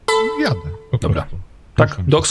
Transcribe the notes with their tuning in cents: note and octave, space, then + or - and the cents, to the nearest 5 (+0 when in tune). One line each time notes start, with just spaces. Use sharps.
A4 +0 B5 +25